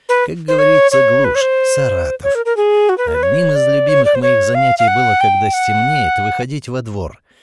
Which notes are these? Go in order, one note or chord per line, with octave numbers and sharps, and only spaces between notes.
B4
C5
C#5
C#5
B4
C#5
C5
C#5
A#4
A#4
G#4
F#4
B4
A#4
B4
C#5
D5
C#5
D5
C5
C#5
F5
F5
F#5
G5
F#5